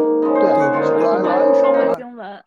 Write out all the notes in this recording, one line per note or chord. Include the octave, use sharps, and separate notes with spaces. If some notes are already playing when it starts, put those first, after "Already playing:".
Already playing: G#2 D#3 A#3
C#3 F3 G#3 D#5
C5
G#4
F#4
G#2 D#3 G#3 F4
C#3 F3 A#3
F4
A#2 F#3 A#3 D#4